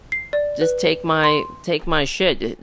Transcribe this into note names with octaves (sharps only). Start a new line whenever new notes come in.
C7
D5
B4
C6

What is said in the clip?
just take my take my shit.